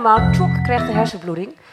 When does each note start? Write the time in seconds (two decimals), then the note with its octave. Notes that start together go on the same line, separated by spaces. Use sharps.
0.17 C2 F2 F#5 B6
0.77 E2 E5 A6 A#6
0.93 E2 F#5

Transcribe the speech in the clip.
maand, tjok, krijgt een hersenbloeding.